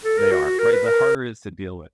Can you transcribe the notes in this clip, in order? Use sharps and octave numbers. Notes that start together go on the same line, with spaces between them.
A4
A#4
F#4
F#4
A#4
B4
A#4